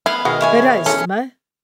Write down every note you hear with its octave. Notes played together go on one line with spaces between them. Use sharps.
B3 E4 F5
B2 D#3 F#4 G#4 D#5
E4 C#5 G#5
E3 G#3 C#4 A4